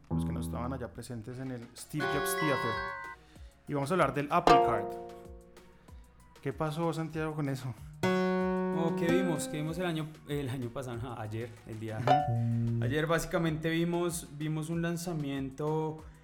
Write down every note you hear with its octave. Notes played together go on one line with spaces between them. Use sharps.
E2
F#3 F4 G4 C#5 F#6
A#5 C6 B6
G6
F3 A#3
F#3
C4
D5 F5 F#5
A#2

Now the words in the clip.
los que no estaban allá presentes en el Steve Jobs Theater. Y vamos a hablar del Apple Card. ¿Qué pasó Santiago con eso? Oh, ¿Qué vimos? ¿Qué vimos el año, el año pasado? ayer, el día. Ayer básicamente vimos, vimos un lanzamiento